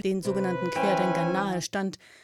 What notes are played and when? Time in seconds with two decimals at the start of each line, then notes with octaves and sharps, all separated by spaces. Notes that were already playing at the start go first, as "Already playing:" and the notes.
0.25 C3 B4
0.76 E3 C#4 C5 G5 G#5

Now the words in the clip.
den sogenannten Querdenkern nahe stand,